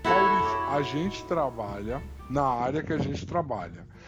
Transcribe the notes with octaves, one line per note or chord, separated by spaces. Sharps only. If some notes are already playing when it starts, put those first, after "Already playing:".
E4 F#4 A4 C#5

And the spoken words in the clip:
Ma- Maurício, a gente trabalha na área que a gente trabalha.